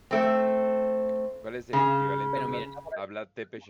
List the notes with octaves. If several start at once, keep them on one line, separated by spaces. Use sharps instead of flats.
A3 C4
C#3